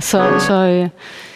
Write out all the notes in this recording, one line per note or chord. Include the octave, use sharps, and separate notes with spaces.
C#3 F#3 B3 D4 C#5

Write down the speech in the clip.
Så, så øh,